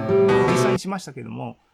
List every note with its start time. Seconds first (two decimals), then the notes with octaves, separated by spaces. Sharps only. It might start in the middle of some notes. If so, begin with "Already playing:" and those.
Already playing: A2 C3
0.09 G3
0.28 D2 B2
0.48 C3 A3